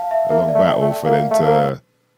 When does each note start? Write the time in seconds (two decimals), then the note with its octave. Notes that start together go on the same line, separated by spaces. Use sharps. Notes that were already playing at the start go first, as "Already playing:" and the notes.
Already playing: F5 A5
0.11 E5
0.30 A#3 E5
0.49 D5
0.55 A3
0.68 G5
0.81 A3
0.87 G5
1.05 A#3 F5
1.31 A3
1.44 A#3 F5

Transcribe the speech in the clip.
a long battle for them to